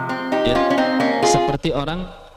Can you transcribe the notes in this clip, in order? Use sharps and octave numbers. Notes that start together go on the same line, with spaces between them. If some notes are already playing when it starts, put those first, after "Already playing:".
Already playing: C3 F3 G#3
C4
D#4 G4
C#4 F4
C#4
C4 D#4
A#3 C#4
F4 G#4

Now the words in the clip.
Ya. Seperti orang